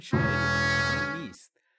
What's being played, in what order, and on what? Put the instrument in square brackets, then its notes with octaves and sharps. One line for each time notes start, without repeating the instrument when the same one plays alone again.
[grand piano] E1 [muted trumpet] C#4